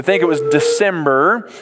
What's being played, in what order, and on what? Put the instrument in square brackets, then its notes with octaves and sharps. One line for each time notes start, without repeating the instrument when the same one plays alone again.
[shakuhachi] A#4
A4
A4
A#4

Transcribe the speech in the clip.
I think it was December